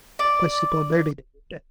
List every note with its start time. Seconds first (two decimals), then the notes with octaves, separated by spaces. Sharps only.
0.19 D5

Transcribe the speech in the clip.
per questi problemi